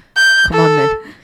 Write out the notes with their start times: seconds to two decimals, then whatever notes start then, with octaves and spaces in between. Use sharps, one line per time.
0.17 G6
0.53 A4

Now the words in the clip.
come on then.